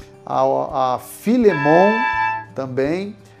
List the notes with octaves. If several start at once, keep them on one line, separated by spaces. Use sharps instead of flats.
E4 A5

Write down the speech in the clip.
a, a Filemon também,